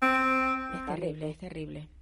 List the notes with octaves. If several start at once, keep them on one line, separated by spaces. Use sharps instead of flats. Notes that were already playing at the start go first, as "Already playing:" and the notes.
C4